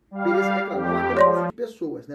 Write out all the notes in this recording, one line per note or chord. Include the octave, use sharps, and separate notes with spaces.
G3 F5
F2 G4
F3 C#5 D5 C6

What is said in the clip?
Beleza? É claro, não há concurso de pessoas, né?